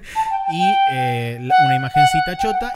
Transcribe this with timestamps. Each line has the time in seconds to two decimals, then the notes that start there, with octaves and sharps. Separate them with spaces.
0.15 A5
0.30 G5
0.46 G5
0.59 G5
1.50 F#5
1.94 F#5
2.39 G5
2.53 F#5